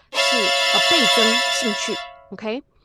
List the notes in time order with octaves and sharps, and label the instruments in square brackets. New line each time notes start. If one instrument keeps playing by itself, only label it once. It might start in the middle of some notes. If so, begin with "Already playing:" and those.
[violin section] C#5 E5 F5 B5 A6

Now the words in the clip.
是呃倍增兴趣。OK，